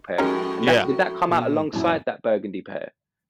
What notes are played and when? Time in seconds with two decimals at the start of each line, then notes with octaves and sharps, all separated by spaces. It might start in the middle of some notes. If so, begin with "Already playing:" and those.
0.18 F2 A2 G#3 C#4 D#4 F#4 G4 A#4
1.73 A#1 F#2 E4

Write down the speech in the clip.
pair. And Yeah. did that come out Mm. alongside that burgundy pair?